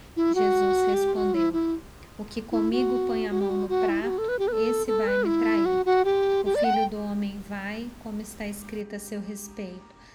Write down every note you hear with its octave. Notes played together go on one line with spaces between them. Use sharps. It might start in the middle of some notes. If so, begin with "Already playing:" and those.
E4
F#4
G4
G4
F#4
E4
E4
E4
F#4
F#4
G4
F#4
F#4
E4
G4
F#4
A4
B4
G4
B4
A4
A4
B4
E4
F#4
F#4
G4
G4
D5
F#5
G5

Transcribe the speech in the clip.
Jesus respondeu: O que comigo põe a mão no prato, esse vai me trair. O filho do homem vai, como está escrito a seu respeito,